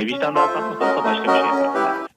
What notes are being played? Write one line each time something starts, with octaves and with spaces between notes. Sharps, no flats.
C#4
F4 A4 C5 E5
A3
C#4 F#4 A#4 D#5
A3
C#4 F#4 A#4 D#5
C#4
E4 G4 B4